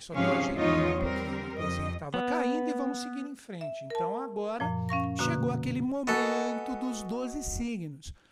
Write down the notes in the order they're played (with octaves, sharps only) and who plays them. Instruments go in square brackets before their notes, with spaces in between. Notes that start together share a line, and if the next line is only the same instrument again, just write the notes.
[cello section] G#2 C3 F3 C#4 G#4 F5
E2 E3 D#4 F4 C#5 D#5
G3 C4 A#4
F2 D#5
[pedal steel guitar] B3
[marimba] E5
A#4 A5
F#2 A#2 F3
C#4 F5 C#6 A#6
B2 D3 A#3 F#4
[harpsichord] B3 A4 [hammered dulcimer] F#4 D#5 G#5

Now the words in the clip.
só estou ajeitando um pouquinho uma coisinha que estava caindo e vamos seguir em frente. Então agora chegou aquele momento dos 12 signos.